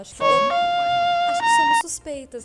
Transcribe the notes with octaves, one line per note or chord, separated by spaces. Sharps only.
C#5
F5
A#5